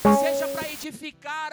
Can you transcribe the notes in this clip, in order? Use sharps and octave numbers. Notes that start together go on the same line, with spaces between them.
G#3 C#4